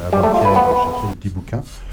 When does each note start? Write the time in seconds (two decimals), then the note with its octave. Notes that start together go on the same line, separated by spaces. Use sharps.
0.13 G3
0.23 A3
0.34 F4
0.45 B4
0.56 B3